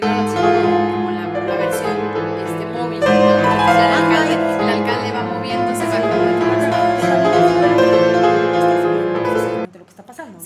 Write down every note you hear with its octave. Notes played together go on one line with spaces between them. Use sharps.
G#2 A4
E3 F4
G#4
G#2 F4
G#2
E3
D5
C5
E3
B4
A4
G#2 G#4
E3 A4
E3
E3
D5
G#2 C5
E3
B5
A5
G#5
E3 F5
E3
E3 E5
G#2 G#4
A2 A4
F3 F4
A2 F4
A2 E4
G#4
F3 F4
A2 E4
A2 F4
F3 E4
G#4
E3 F4
F4
A2 D5
C5
E3 A4
F4
E3 G#4
E3 F4
E3 G#4
A2 A4
B4
A4
A2